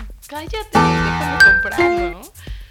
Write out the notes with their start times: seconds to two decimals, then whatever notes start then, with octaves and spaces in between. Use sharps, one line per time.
0.75 E2 A4 D6
1.40 G6
1.78 F4 C7